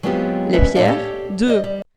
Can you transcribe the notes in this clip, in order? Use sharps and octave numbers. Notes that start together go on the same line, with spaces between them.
F#3 G#3 B3 C4 F4 G4
D2 G#3 C#4 B4 E5
A2 A#3 D4 D5 D#5 F5
G4 A4 C#5
C5 D5 D#5
G3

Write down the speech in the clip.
les pierres. Deux,